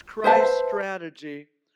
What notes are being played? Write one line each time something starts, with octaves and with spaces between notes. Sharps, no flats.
B4 C5 E5 A5